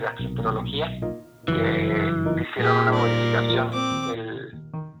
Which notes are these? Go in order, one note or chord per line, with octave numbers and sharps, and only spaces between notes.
B1
F#1 G2 E3 F#3
A#2 G4 G#4
A#4 D5
C4 D6